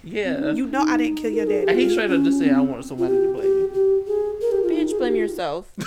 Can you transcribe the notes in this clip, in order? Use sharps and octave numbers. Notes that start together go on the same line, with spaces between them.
C4
C#4
D#4
D#4
A#4
G#4
G4
F4
C#4
C4
F4
G4
G#4
G4
G4
G#4
A#4
G4
F4
D#4
G#4
F4
G4
F4